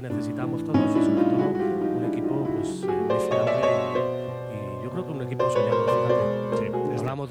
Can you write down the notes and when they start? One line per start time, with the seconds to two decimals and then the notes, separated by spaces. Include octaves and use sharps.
0.10 A2 D4
0.42 E3
0.74 A2 C#4 D#4
0.95 D4 E4
1.06 G3
1.17 D#4 F4
1.39 G#3 E4 F#4
1.55 F#4
1.59 F4 G4
1.70 F3 F#4
1.81 D#4 F4
2.03 G#3 D4 E4
2.24 D#4 F4
2.35 C#3
2.45 E4 F#4
2.67 F#3
2.83 G4
2.88 F#4 G#4
2.99 A3
3.10 C5 D5
3.31 B2 C#5 D#5
3.47 D5 E5
3.63 B2 C#5 D#5
3.95 B2 C5 D5
4.28 B2
4.59 B2
4.91 B2
5.23 B2
5.39 C5 D5
5.55 G#3 B4 C#5
5.71 A#4 C5
5.87 B2 C5 D5
6.09 C5 D5
6.20 G#3
6.52 A3 A#4 C5
6.73 F#4 G#4
6.84 D3